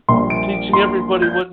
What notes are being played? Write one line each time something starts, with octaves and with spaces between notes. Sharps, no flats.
A#1 A#2 G3 C6
D7
C6
G6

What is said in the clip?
teaching everybody what